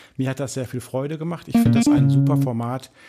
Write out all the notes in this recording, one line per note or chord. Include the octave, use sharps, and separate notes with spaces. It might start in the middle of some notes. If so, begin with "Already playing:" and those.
A#3
A#2
A#3
D4
C#3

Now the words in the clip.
Mir hat das sehr viel Freude gemacht. Ich finde das ein super Format